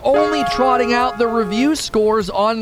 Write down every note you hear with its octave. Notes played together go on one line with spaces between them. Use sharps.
G#4 F5 C#6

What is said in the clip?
only trotting out the review scores on